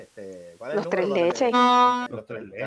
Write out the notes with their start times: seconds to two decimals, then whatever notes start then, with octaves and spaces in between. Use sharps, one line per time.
1.53 B3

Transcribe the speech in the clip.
Este, ¿cuál es Los el tres leches. En- en Los los tres tres leches.